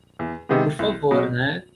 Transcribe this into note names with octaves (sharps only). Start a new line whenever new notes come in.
E2
C3 D#3 G#3 B3
C2
B2 F#3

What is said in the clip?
Por favor, né?